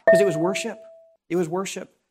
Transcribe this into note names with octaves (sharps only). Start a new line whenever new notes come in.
E5